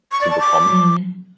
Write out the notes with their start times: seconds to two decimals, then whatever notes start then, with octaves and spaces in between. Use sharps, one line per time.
0.12 C#6
0.21 D5
0.30 A5
0.40 D6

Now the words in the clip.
zu bekommen. Mhm.